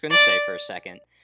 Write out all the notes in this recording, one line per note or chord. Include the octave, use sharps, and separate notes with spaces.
D5